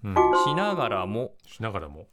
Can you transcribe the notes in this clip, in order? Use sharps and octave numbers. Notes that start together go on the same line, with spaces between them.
D#4 F4 F#4 D#5 G5 D6
D#4 C5 C6